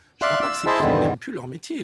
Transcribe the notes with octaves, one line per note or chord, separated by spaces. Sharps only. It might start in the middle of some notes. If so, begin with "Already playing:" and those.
D5 E5 F5 C6 F#6
E6
E4 G#4 C5 D#5 E5 A5
E2 G2 D3 D#3